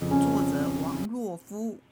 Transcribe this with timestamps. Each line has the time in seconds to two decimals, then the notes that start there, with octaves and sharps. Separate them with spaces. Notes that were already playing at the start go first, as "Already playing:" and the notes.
Already playing: F2 C#3 F3
0.11 C#4